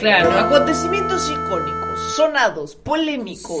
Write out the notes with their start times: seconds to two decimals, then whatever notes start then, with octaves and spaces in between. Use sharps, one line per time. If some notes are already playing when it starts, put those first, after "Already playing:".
0.20 E2 F4 A4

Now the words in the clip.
Claro, ¿no? acontecimientos icónicos, sonados, polémicos.